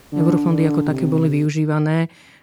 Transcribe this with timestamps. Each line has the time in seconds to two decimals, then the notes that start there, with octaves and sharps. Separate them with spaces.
0.13 D3
0.50 D3
0.87 C3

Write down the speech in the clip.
eurofondy ako také boli využívané e,